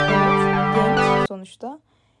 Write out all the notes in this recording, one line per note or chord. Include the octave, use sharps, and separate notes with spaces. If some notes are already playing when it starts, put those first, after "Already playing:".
Already playing: D3 G4
G3
G3
D3
G3
B3